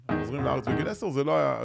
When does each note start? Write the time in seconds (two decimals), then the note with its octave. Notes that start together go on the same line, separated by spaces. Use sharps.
0.09 E2 D#3
0.38 E1
0.67 E2 D#3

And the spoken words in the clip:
חוזרים לארץ בגיל 10, זה לא היה...